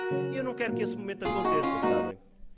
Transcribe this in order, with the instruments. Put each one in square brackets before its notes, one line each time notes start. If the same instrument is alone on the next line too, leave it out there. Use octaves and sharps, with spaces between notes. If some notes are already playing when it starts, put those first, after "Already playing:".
Already playing: [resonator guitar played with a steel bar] F#4 A#4
[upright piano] C#3 F#3 C#4
A#2 F#3 A#3
[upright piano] A#2 F#3 A#3 [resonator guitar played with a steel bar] F4 G#4
[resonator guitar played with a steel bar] D#4 F#4
C#4 F4
[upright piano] F#3 A#3 F4 A#4 [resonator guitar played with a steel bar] D#4 F#4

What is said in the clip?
Eu não quero que esse momento aconteça, sabem?